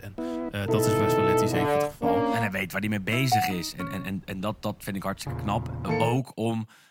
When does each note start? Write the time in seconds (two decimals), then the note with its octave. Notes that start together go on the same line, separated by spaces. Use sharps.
0.18 B3 E4
0.68 B2 D#4 E4 A4
1.52 D3
2.02 A#3 C#4 D4
3.12 E4
3.32 F#5
3.50 D#4
3.79 C#4
5.27 E2 A#2 C#3
5.87 A2 D#3 E3 A#3 A4 C#7